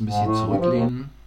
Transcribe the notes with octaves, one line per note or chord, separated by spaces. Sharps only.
G#2
A2
G2
F3
D#2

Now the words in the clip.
ein bisschen zurücklehnen,